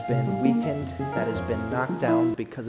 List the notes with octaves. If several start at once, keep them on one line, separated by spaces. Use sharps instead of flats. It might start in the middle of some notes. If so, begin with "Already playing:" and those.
Already playing: F5 G#5
C3
G3
A#3
F2 E5
F2
C#3 G#4
F3 A#4
C5
F2 C#5
F2
C#3
F3
F5
E4 E5